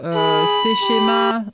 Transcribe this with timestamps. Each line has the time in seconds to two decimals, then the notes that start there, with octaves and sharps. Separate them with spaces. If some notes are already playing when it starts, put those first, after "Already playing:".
0.15 G#4 B5
0.83 G4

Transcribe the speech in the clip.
euh, ces schémas,